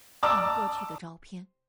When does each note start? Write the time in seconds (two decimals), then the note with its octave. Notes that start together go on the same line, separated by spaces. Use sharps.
0.23 D5 A5 A#5 D6 E6